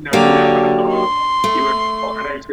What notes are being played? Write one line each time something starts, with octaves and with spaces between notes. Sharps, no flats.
D3 F#3 A#3 G4
C6
A3